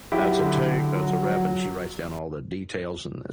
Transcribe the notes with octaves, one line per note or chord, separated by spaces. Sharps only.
F#3 E4 G4
D3
D3
F#3
F#3